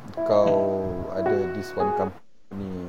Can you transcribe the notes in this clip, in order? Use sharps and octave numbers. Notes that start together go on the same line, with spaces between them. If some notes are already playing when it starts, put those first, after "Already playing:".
E4
D#4
E4
E4
F#4
G#4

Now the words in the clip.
kau ada this one company